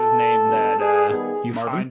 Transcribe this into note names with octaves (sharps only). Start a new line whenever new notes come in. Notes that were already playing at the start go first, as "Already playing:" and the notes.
Already playing: A4
D3 G3 B3
G#4
D#3 G3 B3 G#4